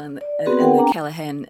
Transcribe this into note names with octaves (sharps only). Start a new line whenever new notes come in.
D5
B3 C4 F#4 G#4 B4
A#4 F#5 G5
D4 A#5